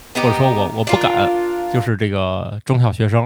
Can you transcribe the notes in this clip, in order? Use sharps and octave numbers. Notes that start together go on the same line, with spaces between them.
B3 D#4 G4
D4 F4 A#4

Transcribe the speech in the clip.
或者说我我不敢，就是这个中小学生。